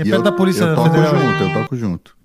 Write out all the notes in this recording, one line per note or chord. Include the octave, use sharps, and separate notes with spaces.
F4
E3
D#3 G4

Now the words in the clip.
É perto eu, da Polícia eu toco Federal. junto, eu toco junto.